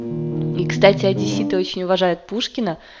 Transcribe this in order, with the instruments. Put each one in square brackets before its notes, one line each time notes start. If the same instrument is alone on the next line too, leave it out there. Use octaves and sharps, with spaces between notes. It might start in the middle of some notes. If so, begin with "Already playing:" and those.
Already playing: [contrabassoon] A#2
[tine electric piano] D#3
D#3
D#3
B3
C3
[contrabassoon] G#2 [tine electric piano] G#3
[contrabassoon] G2
[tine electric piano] D4